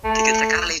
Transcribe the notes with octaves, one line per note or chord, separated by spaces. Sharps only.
A3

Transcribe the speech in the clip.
dikit sekali